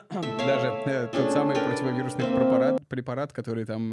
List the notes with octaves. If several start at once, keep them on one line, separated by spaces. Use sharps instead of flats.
A3 E5
C#5 E5 F5 D6
A3 C#4 D4 G#4
A#4 B4 D5 G5
A#3 C4 E5